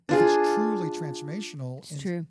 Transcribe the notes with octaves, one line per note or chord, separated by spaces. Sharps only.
D4 F4 G#4